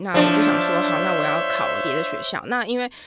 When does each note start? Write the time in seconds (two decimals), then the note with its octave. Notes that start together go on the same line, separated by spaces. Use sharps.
0.14 F3 D4 C5 C#5 E5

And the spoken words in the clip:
那我就想说，好，那我要考别的学校。那因为